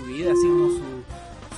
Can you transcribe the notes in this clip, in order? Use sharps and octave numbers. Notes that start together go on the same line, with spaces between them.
F4